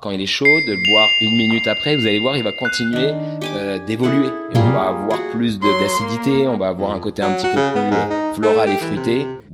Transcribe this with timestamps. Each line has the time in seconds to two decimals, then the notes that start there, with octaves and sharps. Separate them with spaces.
0.45 C7
0.85 F7
2.65 F#6
2.93 D#3 D4
3.41 G4 G#5 D6
4.03 E4 G#4 A4 F#5
4.55 G3 A#3 F4 G#4
5.10 F#4 G#4
5.62 F#3 C6
6.00 A#3
6.77 F2
7.21 F#3
7.44 F#4
7.56 C#3
7.75 B3
7.91 G#2
8.10 D#4
8.42 A3
8.67 G4
8.81 E3
8.96 C3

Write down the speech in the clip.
quand il est chaud, de le boire une minute après. Vous allez voir, il va continuer euh, d'évoluer. Et on mhm. va avoir plus d'acidité, on va avoir un côté un petit peu plus euh, floral et fruité